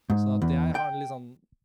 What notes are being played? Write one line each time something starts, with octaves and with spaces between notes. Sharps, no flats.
G#2
E2
G5